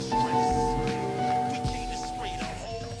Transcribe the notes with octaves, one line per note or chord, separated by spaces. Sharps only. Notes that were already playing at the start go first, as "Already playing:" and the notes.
Already playing: C2
B2 A5
C2 F#5
C2
C2
G3
B2 F#5